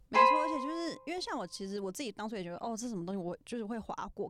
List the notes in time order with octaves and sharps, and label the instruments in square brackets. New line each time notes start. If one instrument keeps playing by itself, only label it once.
[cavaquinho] C5 G#5 B5 C6